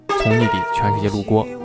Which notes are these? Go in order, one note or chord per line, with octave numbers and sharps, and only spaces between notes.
G4
E5
A4
A#4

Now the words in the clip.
《从你的全世界路过》